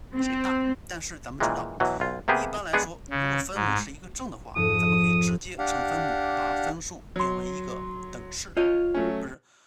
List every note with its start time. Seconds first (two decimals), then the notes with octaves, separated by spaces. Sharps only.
0.16 C4
1.40 A#2 D#3 E3 G#3
1.80 B2 E3 F#3
2.00 B1 F4
2.28 C3 A#3 B3 G4 G#4
2.73 G#3 B3 D4 G#4 F#5
3.10 C#3
3.55 G#2
4.56 F2 G#2 F3 D#6
5.59 D4 G4 F5 F#5
7.16 F#3 C6
8.57 F4 C#5 D#5
8.94 F#3 A3 C#4